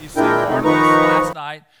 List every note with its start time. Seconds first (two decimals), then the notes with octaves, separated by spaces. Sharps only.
0.17 A#2 G#3 D4 E4 A#4 G5
0.48 C3 A3 D#4
0.64 D#3 F3 D#4 B4 A#5 C#6